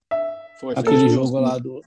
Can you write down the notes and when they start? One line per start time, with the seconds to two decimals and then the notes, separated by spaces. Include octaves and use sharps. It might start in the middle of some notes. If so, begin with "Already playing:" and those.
0.11 E5
0.87 A4